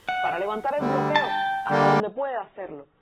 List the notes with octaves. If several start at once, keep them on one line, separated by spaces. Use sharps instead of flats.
F#5
D2 D3 G3
A5
G5
D3 G3 A#3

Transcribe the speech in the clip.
para levantar el bloqueo hasta donde pueda hacerlo.